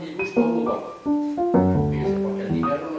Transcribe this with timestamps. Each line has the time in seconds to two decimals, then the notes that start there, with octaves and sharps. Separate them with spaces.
0.19 D#7
0.36 A#3
0.66 D6
1.06 D4
1.37 F4
1.54 F#2
1.74 D2
2.04 G3
2.49 E2
2.63 D#6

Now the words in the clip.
disgusto muy gordo. Fíjese, porque el dinero no